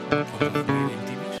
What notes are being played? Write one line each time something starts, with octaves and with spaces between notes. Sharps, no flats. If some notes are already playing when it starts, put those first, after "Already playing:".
Already playing: B2 F#3 A3 D4
D3
B2 D3 G3 B3 D4
D3
C#3